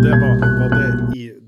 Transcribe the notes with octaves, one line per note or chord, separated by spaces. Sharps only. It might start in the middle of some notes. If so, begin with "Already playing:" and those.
Already playing: B1 A#2 G3 G6
G#6
F#6
F#6